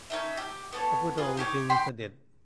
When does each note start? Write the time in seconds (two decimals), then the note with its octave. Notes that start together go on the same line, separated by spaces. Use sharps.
0.10 C#4 D#4 E5
0.37 G4
0.73 B3 A4 C#5
1.17 F4 G#4 B4 D#5
1.37 D#4 G4 C#5
1.70 G5 B5 C6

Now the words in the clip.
พระพุทธองค์จึงเสด็จ